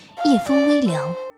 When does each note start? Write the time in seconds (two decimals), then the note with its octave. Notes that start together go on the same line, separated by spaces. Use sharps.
0.18 F5
0.49 D5
0.88 C5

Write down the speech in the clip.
夜风微凉，